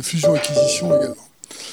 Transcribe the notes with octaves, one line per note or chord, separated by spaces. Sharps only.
D5
D5
D5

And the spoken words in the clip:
fusion-acquisition également.